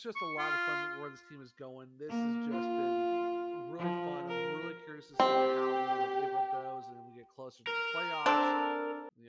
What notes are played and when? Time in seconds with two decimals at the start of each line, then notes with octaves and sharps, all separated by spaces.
0.16 C#6
0.38 F4
2.09 A#3
2.51 F4
3.78 F3
4.28 A#4
5.20 C4 G4
7.67 A#4
8.26 C4 D4 A4